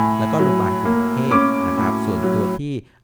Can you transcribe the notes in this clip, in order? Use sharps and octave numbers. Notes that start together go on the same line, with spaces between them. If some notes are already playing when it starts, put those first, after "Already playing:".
Already playing: A2 G#5
F#3
A#3
C#4 D6
A2
F#3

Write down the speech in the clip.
แล้วก็โรงพยาบาลกรุงเทพนะครับ ส่วนตัวที่